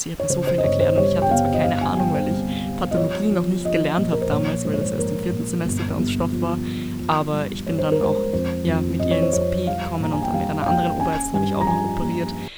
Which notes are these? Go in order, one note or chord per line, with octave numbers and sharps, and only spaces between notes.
C#5
C#3 C5
C5
D#5
G1 C#5
C5
G3 C#5
G5
G1 F5
D#5
G3 F5
G#5
G3 G5
C5
C2
G3
D#5
F3 C#5
F3
F3 D#5
A#2
A#4
C5
A#1 C#5
G#2 C5
C#5
C5
A#1 A#4
A#1
G1
G1
F3
F3
F3
G2
G2 C#5
C5
A#4
G#3 C5
F2 C5
F2
F2 D#5
C#5
C5
F2 C#5
G3 F5
A#1 A#5
G#5
G5
G3 F5
F5
A#3 G5
C#4 G#5
G2 G#5
A#5
F3 G#5
A#3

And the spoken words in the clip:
sie hat mir so viel erklärt und ich hatte zwar keine Ahnung, weil ich Pathologie noch nicht gelernt habe damals, weil das erst im vierten Semester bei uns Stoff war, aber ich bin dann auch ja, mit ihr ins OP gekommen und dann mit einer anderen Oberärztin habe ich auch noch operiert,